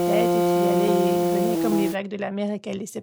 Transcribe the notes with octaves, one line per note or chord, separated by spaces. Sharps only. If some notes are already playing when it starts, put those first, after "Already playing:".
Already playing: F3
F3
E3
E3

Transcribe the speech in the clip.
tête et qui allait et venait comme les vagues de la mer et qu'elle laissait